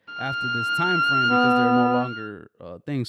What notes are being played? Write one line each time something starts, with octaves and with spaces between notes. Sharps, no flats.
F6
B3